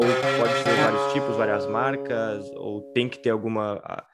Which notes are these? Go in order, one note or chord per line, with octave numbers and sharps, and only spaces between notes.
B2
C3
C3
C3
D3
C#3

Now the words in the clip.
ou pode ser vários tipos, várias marcas, ou tem que ter alguma.